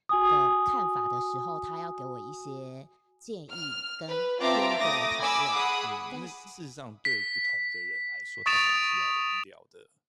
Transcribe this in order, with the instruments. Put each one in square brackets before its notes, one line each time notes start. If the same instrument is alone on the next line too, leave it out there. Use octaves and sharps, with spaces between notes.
[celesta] F#4 G#5 D#6
[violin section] F6
B4
C4 F4 E5 A5 A#5 D6
A3 D6 D#6 A#6
G#5 B5 D6 E6
G#4 F#5 B5 D#6
[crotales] B6
C#6 D#6 A6 D7 E7 F7